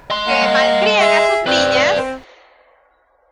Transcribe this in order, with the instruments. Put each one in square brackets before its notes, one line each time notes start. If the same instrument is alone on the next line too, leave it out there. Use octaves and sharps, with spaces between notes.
[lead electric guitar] D#5 C6
[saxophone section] A#3 F#5
G#4 E5
[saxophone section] C4 [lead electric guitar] B4 D5
[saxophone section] C4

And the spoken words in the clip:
que malcrían a sus niñas